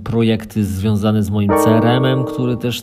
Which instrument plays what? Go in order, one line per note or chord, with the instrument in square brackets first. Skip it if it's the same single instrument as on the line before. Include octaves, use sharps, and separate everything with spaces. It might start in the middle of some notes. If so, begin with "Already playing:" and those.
[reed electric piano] D#4 A4 A#4 D5 G5 C#6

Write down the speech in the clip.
projekty związane z moim CRM-em, który też